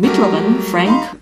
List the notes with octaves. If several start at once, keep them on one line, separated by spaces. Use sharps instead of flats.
F#3 G3 A3 G4 A#4
D#4 F5 B5 C6